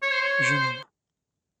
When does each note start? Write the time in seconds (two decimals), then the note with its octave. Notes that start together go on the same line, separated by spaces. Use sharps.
0.02 C#5
0.12 C5
0.22 C#5
0.42 C5
0.55 C5